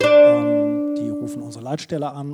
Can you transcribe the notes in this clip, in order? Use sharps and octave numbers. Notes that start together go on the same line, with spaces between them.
D4 C5